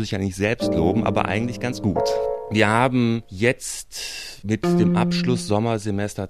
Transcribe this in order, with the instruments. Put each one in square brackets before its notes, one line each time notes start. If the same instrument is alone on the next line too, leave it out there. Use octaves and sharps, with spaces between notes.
[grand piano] G#2 G3 A3 D5
A4 B4 C#5 E5 F5 A#5
[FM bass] F3